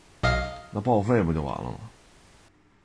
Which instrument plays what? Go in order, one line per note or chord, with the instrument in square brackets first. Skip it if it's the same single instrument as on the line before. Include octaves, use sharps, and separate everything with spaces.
[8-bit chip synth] B1 D#5 F5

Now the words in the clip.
那报废不就完了吗？